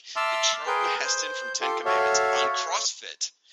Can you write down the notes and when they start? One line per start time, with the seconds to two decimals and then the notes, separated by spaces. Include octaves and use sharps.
0.16 E5 A5 C6 D6 E6 F6
0.67 G#4 A#4 B4 G5 C6 G6
1.04 C5 G6
1.61 F4 G4 A4 C6
1.85 F#4 A4 C#5 E5 F5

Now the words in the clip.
the Charlton Heston from Ten Commandments on CrossFit,